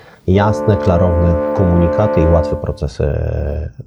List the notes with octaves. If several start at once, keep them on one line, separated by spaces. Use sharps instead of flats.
D2 A3 D4 C5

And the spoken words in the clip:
jasne, klarowne komunikaty i łatwe procesy e,